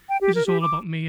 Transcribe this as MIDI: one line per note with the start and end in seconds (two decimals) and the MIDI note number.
0.09 0.17 79
0.21 0.34 67
0.35 0.46 70
0.46 0.58 67
0.61 0.76 86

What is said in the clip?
"This is all about me.